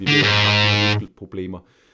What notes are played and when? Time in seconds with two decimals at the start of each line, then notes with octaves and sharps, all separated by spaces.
0.07 D3
0.23 G#2